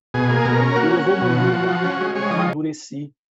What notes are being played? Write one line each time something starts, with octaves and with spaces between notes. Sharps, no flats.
B2 G#4
A#3
B2 A#4
C#4
A#3 F#4
C#4
C#4
B2
F3
F3
F3
C#4
G#3
G#3 C#5
F3 D#5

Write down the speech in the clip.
eu evoluí, eu acho eu amadureci